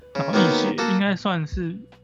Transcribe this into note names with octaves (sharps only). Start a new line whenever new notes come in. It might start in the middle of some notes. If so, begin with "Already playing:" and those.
C#3
D#3 F#3 A#3 B3 D#4
A#3 F#4 A4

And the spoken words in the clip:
脑溢血，应该算是